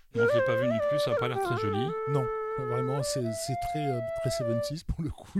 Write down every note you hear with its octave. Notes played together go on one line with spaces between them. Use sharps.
A#4
D5
C5
D5
E5
D5
D5
A#4
A4
G4
F4
A4
G4
A4
D5
E5
F5
E5
D5